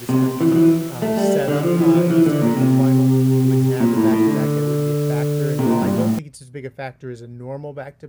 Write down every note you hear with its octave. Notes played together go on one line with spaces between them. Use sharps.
C3
E3
F3
E3
A3
G3
D3
F3
E3
F3
E3
D3
A#2
C3
A#2
A2
A2
D3
C3
A#2
G2
A2